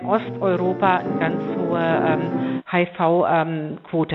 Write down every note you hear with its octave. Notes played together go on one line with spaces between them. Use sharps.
B2
G3 A#3
A3
D4 F4
C3
D#3 G#3 C#4
G#3
C#4 E4 A4
B2
F#3 A3 C#4 F4
C3
E3 G3 C4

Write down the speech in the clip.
Osteuropa eine ganz hohe ähm, HIV-Quote